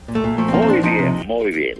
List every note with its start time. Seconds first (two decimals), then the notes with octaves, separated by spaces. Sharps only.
0.08 A#2
0.15 A3
0.24 A#2
0.38 F3 A3
0.48 C4
0.54 F3 A#3
0.62 C4
0.68 F3 D4
0.84 F3 D#4
0.99 C3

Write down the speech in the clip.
Muy bien, muy bien.